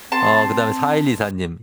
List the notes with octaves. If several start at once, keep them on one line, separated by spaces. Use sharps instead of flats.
C4 A5 C6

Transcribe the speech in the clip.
어, 그 다음에 4124님,